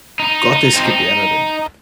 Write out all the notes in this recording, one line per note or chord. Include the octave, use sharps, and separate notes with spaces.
D#4
D#4
C4
D#4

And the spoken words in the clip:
Gottesgebärerin.